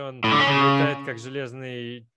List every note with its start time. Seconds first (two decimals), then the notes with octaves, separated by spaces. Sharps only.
0.24 A2
0.32 D3
0.40 C#4
0.47 C#3